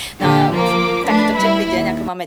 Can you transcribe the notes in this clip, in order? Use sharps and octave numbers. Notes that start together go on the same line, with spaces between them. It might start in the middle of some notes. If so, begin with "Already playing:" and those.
A#2 D3 G4
F3 A#3 D6
A3 D4 B4
G3 E4
D#2